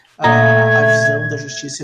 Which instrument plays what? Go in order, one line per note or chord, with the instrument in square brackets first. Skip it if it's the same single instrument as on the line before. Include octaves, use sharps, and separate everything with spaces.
[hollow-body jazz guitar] A#2 D#5 A#5 [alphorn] A3 [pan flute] E5 [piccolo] G#6